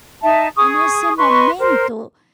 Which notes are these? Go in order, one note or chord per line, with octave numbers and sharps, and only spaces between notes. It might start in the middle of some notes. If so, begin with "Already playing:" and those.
D#4 E5 A5
G#4 C#6 D#6
B4 D#5 C6 C#6
A#4 C5